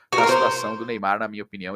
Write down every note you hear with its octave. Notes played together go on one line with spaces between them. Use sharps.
F#4
A#4
F4
C5